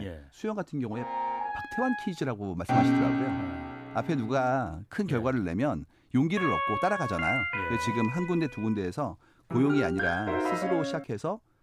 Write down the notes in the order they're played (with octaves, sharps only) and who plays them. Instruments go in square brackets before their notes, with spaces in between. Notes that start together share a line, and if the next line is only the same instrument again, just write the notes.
[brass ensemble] A#2 C4 A#5
G#5
[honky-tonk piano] B1 C#3 G5
[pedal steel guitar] C#5
F5
B4
[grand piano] C3 E3
G4 F6
F5 G6 G#6
D#4 F4 F#4 A#4 C5 E5
D#5 F5 B5 E6
C#4 C#5 F5